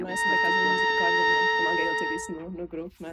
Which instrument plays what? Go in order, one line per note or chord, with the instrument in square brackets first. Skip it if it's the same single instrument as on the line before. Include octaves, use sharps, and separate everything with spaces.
[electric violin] A4 A#5